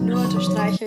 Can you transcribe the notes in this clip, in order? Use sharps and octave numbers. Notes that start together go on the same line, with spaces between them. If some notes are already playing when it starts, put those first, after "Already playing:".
Already playing: F#2 C#3 F#3 B3 D#4
D#3
D#3
E3
F3
F#3